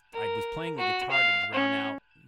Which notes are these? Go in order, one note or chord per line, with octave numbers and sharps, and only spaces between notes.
A#4
F#4
F5
C#4